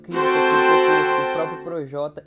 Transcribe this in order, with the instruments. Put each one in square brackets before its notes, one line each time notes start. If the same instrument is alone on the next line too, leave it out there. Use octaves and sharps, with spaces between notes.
[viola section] C4 F#4 A4 C5 G5 A5